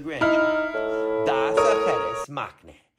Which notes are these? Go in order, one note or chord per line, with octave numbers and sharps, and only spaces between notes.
D#4 E4 F6
A2
A#4 C#5 D#6